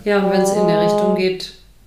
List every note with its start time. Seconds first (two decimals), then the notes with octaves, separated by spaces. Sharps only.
0.21 G3
0.54 G#3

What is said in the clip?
Ja, und wenn es in der Richtung geht,